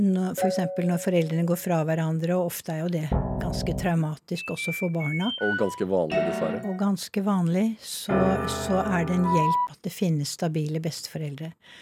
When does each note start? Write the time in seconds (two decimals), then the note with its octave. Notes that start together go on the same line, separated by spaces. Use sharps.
0.38 C#5 F#5
3.11 F#1 B1 G#2
4.36 E7
4.57 D7
5.00 C#7
5.20 G7
5.39 F#6
5.60 B5
6.12 F#3 G3 A3 E5 F#5 A#6
8.09 E1 C3
9.25 B5